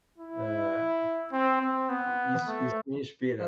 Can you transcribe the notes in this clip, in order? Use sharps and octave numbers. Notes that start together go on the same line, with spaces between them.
E4
C4
C4
B3
A3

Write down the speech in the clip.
Uh, isso, isso me inspira.